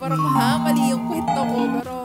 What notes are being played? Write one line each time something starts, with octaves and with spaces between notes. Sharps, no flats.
E6
C#6
C6
A#3 G5 A#5
E3
A#3
A#3
A#3
A#3
E3 F5 G#5
E3
C#4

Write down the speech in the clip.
Parang, Mm. ha, mali yung kwento ko. Pero,